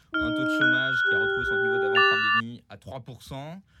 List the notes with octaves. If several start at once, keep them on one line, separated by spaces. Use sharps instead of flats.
D#4 F6
F#6
G4
G4
D6 A6 F7